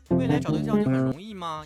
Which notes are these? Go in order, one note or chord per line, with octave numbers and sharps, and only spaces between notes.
F2 C3 F3
D3
D2 D#3
G#3
C3